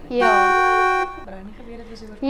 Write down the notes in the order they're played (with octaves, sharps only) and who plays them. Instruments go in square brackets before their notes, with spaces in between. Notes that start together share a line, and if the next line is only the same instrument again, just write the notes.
[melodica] F#4 G5